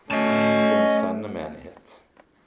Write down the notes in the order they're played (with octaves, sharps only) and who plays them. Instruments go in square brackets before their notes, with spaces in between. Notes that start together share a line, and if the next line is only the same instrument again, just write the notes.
[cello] A3 [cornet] C#4 [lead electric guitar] D#5 A5